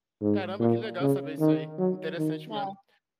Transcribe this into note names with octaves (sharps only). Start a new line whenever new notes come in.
G#2
A#2
C#3
D#3
F#3
D#3